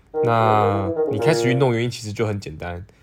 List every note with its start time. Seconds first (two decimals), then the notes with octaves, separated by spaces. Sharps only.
0.14 D#3
0.39 B2
0.49 C#3
0.61 D#3
0.72 E3
0.84 E3
0.96 D#3
1.07 C#3
1.18 A#2